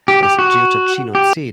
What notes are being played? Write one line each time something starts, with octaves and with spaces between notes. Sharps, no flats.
G4
G4
F#4
G4